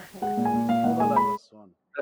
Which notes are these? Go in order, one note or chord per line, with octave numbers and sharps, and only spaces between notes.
G#3 F#5
A#2
G#5
A#2
A#2 F5
A#2 F#5
G#3 G#5
B5